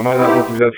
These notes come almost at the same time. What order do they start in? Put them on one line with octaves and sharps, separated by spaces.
C4 B3 E4 G4 D#4